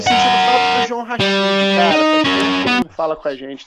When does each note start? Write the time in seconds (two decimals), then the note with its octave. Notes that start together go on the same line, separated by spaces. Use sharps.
0.07 A#4 F#5
1.20 G3
1.90 D#4
2.24 C#4 A#4
2.66 B3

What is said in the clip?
sentindo falta do João Rashid, cara. Faz tempo que ele não fala com a gente.